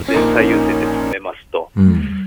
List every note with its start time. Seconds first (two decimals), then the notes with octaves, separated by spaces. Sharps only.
0.08 C#4
0.14 A#1 A#2 A#3 D#4
0.40 C#4
0.52 D#4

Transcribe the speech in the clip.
安全最優先で進めますと、うん